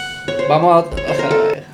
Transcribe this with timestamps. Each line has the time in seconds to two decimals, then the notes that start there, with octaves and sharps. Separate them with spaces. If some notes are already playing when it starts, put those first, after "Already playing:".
Already playing: F#5
0.28 C#5
0.39 C5
0.97 C#5
1.08 C5
1.19 A#4
1.31 A4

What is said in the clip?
Vamos a,